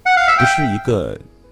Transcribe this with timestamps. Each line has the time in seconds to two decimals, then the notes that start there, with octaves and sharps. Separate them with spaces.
0.06 F#5
0.17 F5
0.27 E5
0.38 G5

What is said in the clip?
不是一个